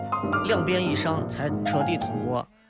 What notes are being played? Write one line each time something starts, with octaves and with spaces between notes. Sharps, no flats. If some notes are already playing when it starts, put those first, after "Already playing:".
Already playing: G#1 F5
C6 D#6
G2 D#3
D6 F6
G#1
G2 D#3
A#1
G#2 D#3 G#3
F5
G5
A#1 F5 G#5
G5
D#3 G#3